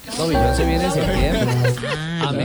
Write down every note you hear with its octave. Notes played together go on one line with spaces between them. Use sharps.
C2 A#4 C#5 G5
F#1
B2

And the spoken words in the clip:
No, no se viene en septiembre. Ah, A no.